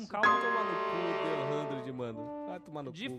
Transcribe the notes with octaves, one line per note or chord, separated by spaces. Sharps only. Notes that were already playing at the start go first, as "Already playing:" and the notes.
F#3 G3 A#3 D#5 C6 D#6 G#6
A3
D4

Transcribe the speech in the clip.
com calma. Tomar no cu, The 100, mano. Vai tomar no De cu.